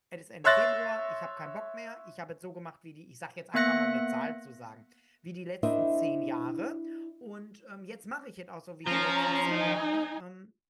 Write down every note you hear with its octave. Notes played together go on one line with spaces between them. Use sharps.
C#5 E5 C6 F#6 A6 A#6
A#3 B3 E5 F#6 A#6 C#7
D4 E4 A#4 C5 D#5 E5
F3 C#4 A#5
D#4 G#5